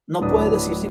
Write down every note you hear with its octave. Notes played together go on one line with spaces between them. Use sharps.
D1 A2 F#3 D4 B4 D#6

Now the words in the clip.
no puedes decir si